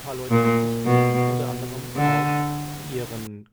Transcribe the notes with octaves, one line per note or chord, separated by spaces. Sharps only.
A#2
B2
D3